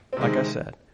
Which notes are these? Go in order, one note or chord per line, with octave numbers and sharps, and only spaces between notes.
C3 D#3 G#3 C4